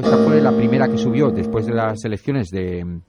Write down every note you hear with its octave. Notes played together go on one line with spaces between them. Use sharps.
A1 A#3 D#4